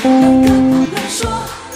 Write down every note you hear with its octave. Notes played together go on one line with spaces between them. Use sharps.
C4